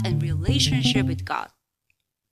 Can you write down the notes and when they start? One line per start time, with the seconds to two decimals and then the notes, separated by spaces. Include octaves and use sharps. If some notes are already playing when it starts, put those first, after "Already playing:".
Already playing: A2 A3
0.11 D3
0.30 F#2
0.48 F#2 C3 C4
0.66 D3
0.72 C3 C4
0.84 D3 B3
0.95 C3 C4
1.01 F#2